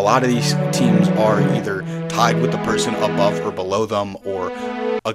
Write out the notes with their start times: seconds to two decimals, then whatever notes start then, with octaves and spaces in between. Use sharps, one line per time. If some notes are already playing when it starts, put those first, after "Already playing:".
Already playing: D3
0.22 F#3
0.53 E3
0.83 D3
1.14 C#3
1.45 E3
1.75 E3
2.06 G#3
2.37 B3
4.19 B3
4.51 A3